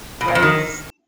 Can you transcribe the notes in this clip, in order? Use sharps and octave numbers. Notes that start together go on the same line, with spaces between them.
B2
A#2
F2
D#3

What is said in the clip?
Mas